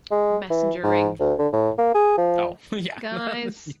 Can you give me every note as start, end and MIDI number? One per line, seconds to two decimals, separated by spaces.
0.11 0.37 56
0.50 0.72 52
0.84 1.08 44
1.20 1.34 38
1.39 1.48 50
1.53 1.70 45
1.78 1.94 58
1.94 2.17 68
2.17 2.47 53